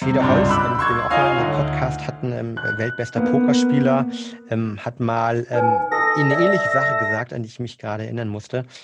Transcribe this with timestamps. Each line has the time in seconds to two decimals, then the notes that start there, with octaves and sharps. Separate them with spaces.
0.02 C3
0.20 C#2 G2 D4 C6
0.49 B5 D6 E6 F#6
0.79 C6 C#6 E6 G#6
1.10 D#4 F4 C#5 D#5 F5 G#5
1.38 D2
2.57 F#6
3.16 A#3 B3
5.53 D#4 B4 G#5
5.92 A4 D#5 A#6
6.31 D5 E5
6.62 E5